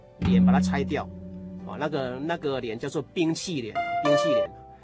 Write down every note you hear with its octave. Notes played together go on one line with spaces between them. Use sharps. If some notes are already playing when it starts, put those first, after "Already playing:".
F2 F#3
F5
D5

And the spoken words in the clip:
连把它拆掉，啊，那个那个连叫做兵器连，兵器连。